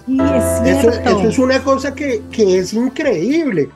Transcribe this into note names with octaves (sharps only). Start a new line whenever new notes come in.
F2 E4 E5 B6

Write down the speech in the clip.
Sí, es Eso, cierto. eso es una cosa que, que es increíble.